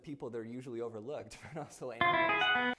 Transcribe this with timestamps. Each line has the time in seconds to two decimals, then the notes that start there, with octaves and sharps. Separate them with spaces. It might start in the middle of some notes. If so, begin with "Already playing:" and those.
2.01 F4
2.13 E4
2.29 G#4
2.41 F#5
2.55 B3